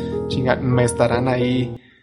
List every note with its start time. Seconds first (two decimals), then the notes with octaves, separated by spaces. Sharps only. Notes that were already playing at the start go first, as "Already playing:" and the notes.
Already playing: E1 B2 A#4
0.12 G#4
0.31 E1 A#4
0.72 E1 A#4
1.13 A#1 B4
1.41 B4
1.54 A#2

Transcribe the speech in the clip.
chinga, me estarán ahí,